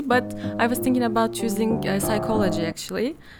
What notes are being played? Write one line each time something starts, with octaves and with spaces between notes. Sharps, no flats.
G#2
G#2
A#2
A#2
G3
D2
A#1
G#2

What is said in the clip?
But I was thinking about choosing uh, psychology actually.